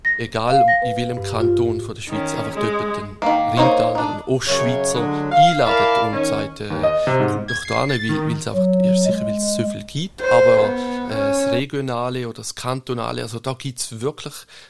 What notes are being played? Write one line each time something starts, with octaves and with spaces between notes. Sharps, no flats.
A#6
F5
A#6
B4
G2
F4
D#3 C#4
G#3
D#3 A#3
A#3 D#4 C5 C#5
D4 D#4
F#2 C#3 C#5
D3 F#3 G#3
F5
E4 A#4 D5 F5 A5 B5
D#3 C#4
D#2
D#5
C3
G#2
G#6
C7
A6
D#3
F#3
G#3
C5
B3
C#4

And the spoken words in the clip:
egal in welchem Kanton von der Schweiz, einfach jemand einen Rheintaler, einen Ostschweizer einladet und sagt, äh, komm doch da hin, weil, weil es einfach, ja, sicher weil es so viel gibt, aber äh, das Regionale oder das Kantonale, also da gibt's wirklich